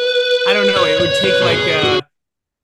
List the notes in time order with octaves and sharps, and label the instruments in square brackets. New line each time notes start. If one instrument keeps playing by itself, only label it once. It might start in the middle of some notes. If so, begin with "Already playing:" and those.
Already playing: [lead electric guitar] B4
C#5
C#5
B4
F#4
G#4
F#4